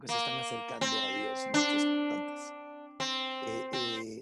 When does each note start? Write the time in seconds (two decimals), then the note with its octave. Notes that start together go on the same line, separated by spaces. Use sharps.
0.09 A#3
0.81 C4
1.54 D4
3.00 C4
3.73 C4